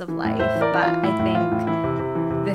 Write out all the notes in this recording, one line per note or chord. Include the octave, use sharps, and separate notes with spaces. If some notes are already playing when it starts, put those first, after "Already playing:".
E3
A2
A2 C5 E5
E3
A#4 D5
E3
E3 F4
A2 E4
A2
E3 F4
A2
E3 E4
C3
C3
E3
C3